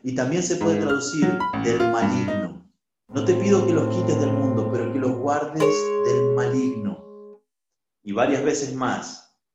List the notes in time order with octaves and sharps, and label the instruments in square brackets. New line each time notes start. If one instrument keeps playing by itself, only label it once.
[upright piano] G#2
F6
F#3
B5
A1
F4
G2
D#4
[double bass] A2 C4
[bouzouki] G#3 C#5